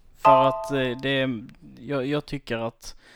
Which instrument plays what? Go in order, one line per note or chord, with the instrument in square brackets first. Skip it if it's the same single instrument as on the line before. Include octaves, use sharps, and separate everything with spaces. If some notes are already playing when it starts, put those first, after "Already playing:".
[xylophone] E5 A5 C6 D#6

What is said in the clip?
För att eh, det, jag, jag tycker att